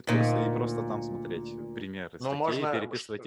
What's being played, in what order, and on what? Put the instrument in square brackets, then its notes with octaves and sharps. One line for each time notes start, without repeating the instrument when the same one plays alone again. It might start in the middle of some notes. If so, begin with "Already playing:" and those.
[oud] D2 A#2 D#4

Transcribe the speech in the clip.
курса и просто там смотреть примеры Но ну, статей, можно... переписывать